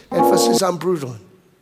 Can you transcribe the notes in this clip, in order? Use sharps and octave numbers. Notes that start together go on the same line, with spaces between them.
C4
A#2 C#4
A#2